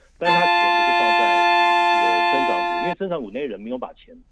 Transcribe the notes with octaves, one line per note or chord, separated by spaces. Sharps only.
F4 A5